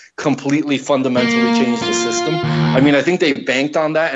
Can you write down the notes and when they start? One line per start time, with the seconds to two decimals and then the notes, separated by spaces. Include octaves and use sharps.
1.17 A#3
1.82 F4
2.44 D#2